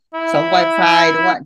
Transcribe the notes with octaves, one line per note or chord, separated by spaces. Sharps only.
E4